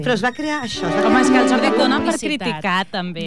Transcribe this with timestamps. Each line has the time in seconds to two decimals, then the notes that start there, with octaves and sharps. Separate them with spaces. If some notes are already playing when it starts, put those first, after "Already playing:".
0.25 A#6
0.73 D4 F#4 G4 D5 D#5
1.49 A3 E4